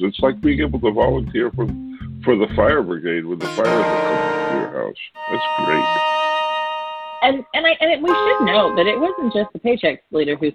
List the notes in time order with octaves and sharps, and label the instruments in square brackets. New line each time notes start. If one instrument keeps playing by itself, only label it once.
[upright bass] G#3
D2
A#2
C2
F#3
C3
C4
F1
F1
E4
[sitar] D#3 F4
[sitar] A2 F3 D#5 [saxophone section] D3 D#4 A#4
[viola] D#5 A#5
[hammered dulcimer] G#4 C5